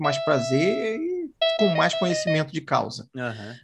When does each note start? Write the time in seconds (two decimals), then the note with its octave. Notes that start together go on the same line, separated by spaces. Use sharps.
0.04 E5
1.42 E5
1.58 E5
1.75 D#5
1.93 E5
2.10 D#5
2.27 D#5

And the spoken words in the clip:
mais prazer e com mais conhecimento de causa, uhum.